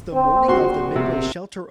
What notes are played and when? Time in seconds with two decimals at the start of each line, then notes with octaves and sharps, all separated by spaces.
0.11 C4
0.48 A#1 F#4 C6
0.96 C3